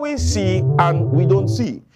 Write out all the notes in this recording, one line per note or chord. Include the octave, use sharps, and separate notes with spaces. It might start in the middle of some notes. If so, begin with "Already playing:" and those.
E2
G2
A2
C3
D3
A2
C3
G2
A2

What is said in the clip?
we see and we don't see.